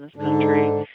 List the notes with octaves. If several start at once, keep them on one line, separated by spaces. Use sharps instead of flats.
G#2 D3 D4